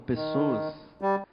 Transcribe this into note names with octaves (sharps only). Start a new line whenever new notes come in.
D#3
G3